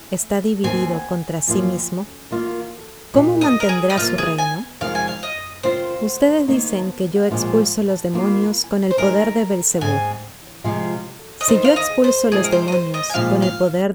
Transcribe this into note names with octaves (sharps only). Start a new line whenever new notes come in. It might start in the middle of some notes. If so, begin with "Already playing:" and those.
D#2 D#3 C4 G#5
F2 F3 A#3 F4
D#3 A#3 F4
A#2 A#3 D#4
D#5
A#4
G#4
D#4
C3 F3 A#3 F4
G#4
G#5
F2 C3 D#3 G#3 C4 F5
G#5
F5
D#5
D#3 C4 F4 C5
D#3 A#3 D#4
A#2 F3 G#3 F4
D#3 A#3 F4
C5
D#3 G#3 D#4 A#4
G#2 G#3 C4 G#5
C3 F3 G#3 F4
D#5
D#3 C4 D#4 C5
F5
D#5
C5
C3 F3 G#3 C4 D#4 G#4
A#4
C5
D#5
C5
D#5
G#5
A#2 F3 G#3 C4 D#4 F5
F5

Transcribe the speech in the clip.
está dividido contra sí mismo, ¿cómo mantendrá su reino? Ustedes dicen que yo expulso los demonios con el poder de Belcebú si yo expulso los demonios con el poder